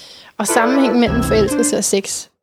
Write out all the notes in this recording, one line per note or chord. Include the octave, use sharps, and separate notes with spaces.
E4 F4 A4 B4 D5
G1 C#2 C3 E3 E6 G#6
D4 C5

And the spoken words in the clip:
Og sammenhængen mellem forelskelse og sex.